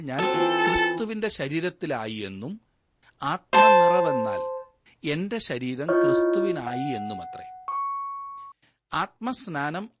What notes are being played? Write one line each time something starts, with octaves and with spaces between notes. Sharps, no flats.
F#3 C4 A4
E3 C4 F4
C5 A5
E4 F4 C#5 D#5 C#6 F6
F#5
C#6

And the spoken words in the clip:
ഞാൻ ക്രിസ്തുവിന്റെ ശരീരത്തിലായി എന്നും ആത്മനിറവെന്നാൽ എന്റെ ശരീരം ക്രിസ്തുവിനായി എന്നുമത്രേ. ആത്മസ്നാനം